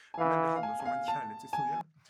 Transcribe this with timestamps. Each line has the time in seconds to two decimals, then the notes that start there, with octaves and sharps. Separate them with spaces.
0.14 G#5
0.18 E3 F5
0.56 F5
0.63 G#5
0.80 G#5
0.86 F5
1.08 A5
1.53 G#5